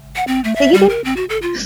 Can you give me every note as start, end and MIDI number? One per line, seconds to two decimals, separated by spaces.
0.16 0.24 78
0.27 0.40 60
0.44 0.54 57
0.56 0.72 76
0.74 0.89 55
0.90 1.03 70
1.05 1.16 60
1.16 1.25 66
1.30 1.38 69
1.42 1.54 65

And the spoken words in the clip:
Kayak gitu.